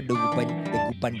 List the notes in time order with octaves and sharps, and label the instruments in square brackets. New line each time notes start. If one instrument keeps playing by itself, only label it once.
[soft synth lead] C#6
[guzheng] D4 [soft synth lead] D6
[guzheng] E3
E3
G3
[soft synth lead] A5